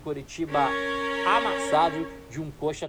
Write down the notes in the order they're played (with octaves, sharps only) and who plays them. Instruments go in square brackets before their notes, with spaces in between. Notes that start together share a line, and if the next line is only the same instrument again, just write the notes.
[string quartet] C#4 A#4 C#5